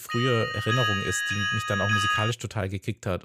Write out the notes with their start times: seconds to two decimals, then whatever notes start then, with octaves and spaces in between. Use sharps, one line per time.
0.09 D#6 A#6 D#7 F#7
0.69 D#6 G#6 D#7 F#7
1.29 G#6 D#7 F#7
1.89 D#6 G#6 D#7 F#7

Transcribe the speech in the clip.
frühe Erinnerung ist, die mich dann auch musikalisch total gekickt hat.